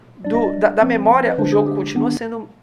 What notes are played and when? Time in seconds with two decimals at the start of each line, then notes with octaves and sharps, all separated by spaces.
0.24 G3 D4 D5
0.34 D#5
0.44 D5
0.82 F3 C4
1.27 B4
1.38 D3 G#3 D4 C5
1.52 G#4
1.66 G4
1.95 D#3 B3 D4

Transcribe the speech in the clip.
do, da, da memória, o jogo continua sendo